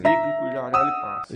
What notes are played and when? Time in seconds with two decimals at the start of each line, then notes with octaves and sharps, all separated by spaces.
0.05 E5 A#5 A#6
0.73 F#5 D#6 E6